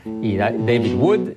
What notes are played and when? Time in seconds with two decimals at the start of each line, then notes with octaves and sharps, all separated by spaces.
0.06 A2
0.45 A#2
0.57 A2
0.70 A#2
0.84 B2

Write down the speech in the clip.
y David Wood